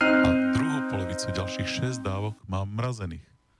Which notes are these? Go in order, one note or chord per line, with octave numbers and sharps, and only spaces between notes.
C4 D#4 F6 F#6 C7 D#7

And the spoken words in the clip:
a druhú polovicu ďalších 6 dávok mám mrazených.